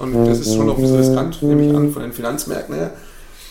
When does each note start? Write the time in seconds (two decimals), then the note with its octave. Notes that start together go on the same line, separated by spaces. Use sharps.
0.13 A#2
0.46 A2
0.77 C3
1.42 D3